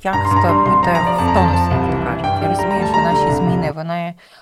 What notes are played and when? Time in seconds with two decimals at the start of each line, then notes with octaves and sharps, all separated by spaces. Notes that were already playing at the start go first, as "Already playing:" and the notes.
0.13 G2 A#5
0.25 C6
0.31 G2
0.36 A#5
0.48 G3 C6
0.66 C2 C6
0.83 F3 A#5
0.95 A#5
1.01 F3
1.07 D5
1.18 F2 A5
1.28 A#5
1.36 F2 A5
1.53 F3 A5
1.71 C2
1.89 E3
2.06 E3
2.24 G2 G5
2.41 G3
2.59 G3 A#5
2.71 A#5
2.76 D2
2.82 A5
2.94 G3 A#5
3.11 D3
3.29 C2
3.47 C2